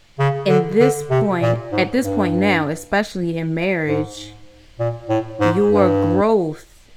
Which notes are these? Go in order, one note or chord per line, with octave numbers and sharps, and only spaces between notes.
C#3
D3
D3
C3
A#2
G#2
G2
G#2
A#2
A2
G#2
G2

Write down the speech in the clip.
in this point, at this point now, especially in marriage, your growth